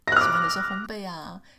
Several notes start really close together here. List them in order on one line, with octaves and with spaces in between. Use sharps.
A#6 F#6 F6 D6